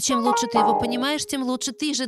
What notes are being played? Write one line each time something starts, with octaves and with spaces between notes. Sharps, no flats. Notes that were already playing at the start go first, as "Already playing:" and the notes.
C#5
G#4
A#4
G2 D#3 G#3 G#4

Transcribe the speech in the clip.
чем лучше ты его понимаешь, тем лучше ты же